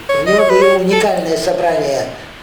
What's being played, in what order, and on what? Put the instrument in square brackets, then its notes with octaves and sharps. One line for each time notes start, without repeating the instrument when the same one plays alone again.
[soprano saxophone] C#5
D#5
C#5
B4
C#5
A4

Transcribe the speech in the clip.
У него были уникальные собрания